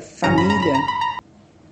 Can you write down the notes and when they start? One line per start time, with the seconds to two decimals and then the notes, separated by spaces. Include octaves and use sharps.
0.24 G#1 F#2 C#3 F#3 C#4 A#5
0.38 B5
0.50 A#5
0.62 B5
0.75 A#5
0.88 B5
1.01 A#5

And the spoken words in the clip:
família,